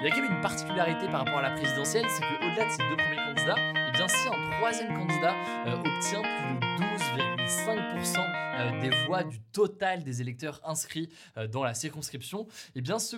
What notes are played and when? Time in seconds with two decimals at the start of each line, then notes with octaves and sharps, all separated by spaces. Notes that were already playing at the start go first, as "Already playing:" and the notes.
Already playing: D#4
0.11 A#3 F5
0.31 D#3
0.50 D#3
0.70 D#4
0.88 A#3
1.08 D#3
1.27 D#3 F5
1.46 D#4
1.64 A#3 D#5
1.84 D#3
2.03 D#3 C5
2.22 D#4 A#4
2.41 A#3 G#4
2.60 D#3 A#4
2.79 D#3 C5
2.98 D#4 D#5
3.17 A#3 F5
3.36 D#3 D#5
3.56 D#3 D#5
3.75 D#4 D#5
3.94 A#3 D#5
4.09 D#5
4.13 D#3 C5
4.32 D#3 A#4
4.52 D#4
4.71 A#3
4.90 D#3
5.09 F3 F4
5.28 D#4
5.47 A#3
5.67 F3
5.85 F3 A#4
6.05 D#4
6.24 A#3 G#4
6.43 F3
6.62 F3 A#4
6.81 D#4 G#4
7.00 A#3 A#4
7.19 F3 C5
7.38 F3 D#5
7.58 D#4
7.77 A#3
7.96 F3
8.15 D#3 F5
8.34 D#4
8.53 C4
8.72 D#3
8.92 D#3 D#5